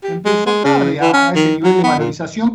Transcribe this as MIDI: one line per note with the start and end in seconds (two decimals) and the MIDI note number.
0.04 0.17 67
0.25 0.46 56
0.46 0.64 56
0.65 0.92 49
1.01 1.12 52
1.13 1.28 61
1.36 1.55 51
1.64 1.81 54
1.84 1.99 59
1.99 2.09 46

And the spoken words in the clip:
empezó tarde a, ese nivel de valorización